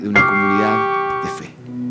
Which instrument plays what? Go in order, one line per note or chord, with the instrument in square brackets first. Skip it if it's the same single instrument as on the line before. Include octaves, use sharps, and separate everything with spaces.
[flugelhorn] G4 [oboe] C#6 [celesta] D6 F6 [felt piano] C7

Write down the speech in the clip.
de una comunidad de fe.